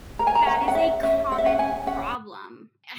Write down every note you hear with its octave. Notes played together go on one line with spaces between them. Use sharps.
A#4 A#5
G#5
A#5
F#5
C#4
F#5
E5
C#4 E5
F#5
E5
C#4 F#5
G#5
C#4 F#5